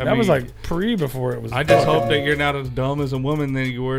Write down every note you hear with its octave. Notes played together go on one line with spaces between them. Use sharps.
F4 C#5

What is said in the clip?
I that was like pre before it was. I just fucking- hope that you're not as dumb as a woman than you were